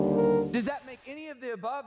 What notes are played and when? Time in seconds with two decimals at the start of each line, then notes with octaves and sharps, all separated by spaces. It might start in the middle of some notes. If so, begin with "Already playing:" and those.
Already playing: D#2 D3 G3
0.15 A#4